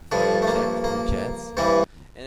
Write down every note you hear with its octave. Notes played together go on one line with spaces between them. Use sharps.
G2 D3 F3 D4
A3
A#3
A#3
G2 E3 G3 C4